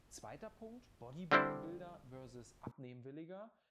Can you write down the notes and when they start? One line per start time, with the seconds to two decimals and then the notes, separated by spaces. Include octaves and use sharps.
1.31 D3 G3 C4 D4 E4 C5